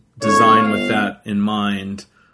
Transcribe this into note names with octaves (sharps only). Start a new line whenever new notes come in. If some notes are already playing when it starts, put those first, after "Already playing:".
G1 G#2 C#4 A4 C#5
G1 F5